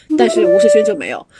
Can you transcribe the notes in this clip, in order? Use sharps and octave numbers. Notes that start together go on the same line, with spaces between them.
D#4
F#4
E5
F4
D5